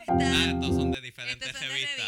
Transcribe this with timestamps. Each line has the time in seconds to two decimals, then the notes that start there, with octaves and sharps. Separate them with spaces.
0.08 E2 C3 F3 F5 G5
0.66 E2 C3 F3